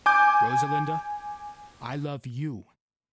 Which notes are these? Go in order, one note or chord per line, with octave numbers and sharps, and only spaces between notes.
G#5 D6 G6